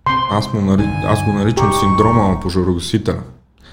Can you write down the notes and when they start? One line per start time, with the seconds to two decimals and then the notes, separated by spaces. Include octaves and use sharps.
0.06 C3 C4 C6
0.79 D2 G2 D#3 G#5
1.57 D1 F2 D#4 G4 C#6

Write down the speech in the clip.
аз, му нари... аз го наричам синдрома на пожарогасителя.